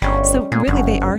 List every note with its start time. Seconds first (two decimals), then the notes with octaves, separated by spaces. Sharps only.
0.02 G1 G3 G#3 C#4
0.52 A#2 G#4
0.67 G1 F#2